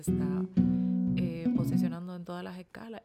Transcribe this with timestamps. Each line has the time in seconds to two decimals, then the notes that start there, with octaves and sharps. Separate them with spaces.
0.07 E2 B2 F#3
0.57 E2 B2 F#3 B3
1.07 C#2 B2
1.45 B3
1.55 C#2 B2 A3 C#4
1.72 F#3 B3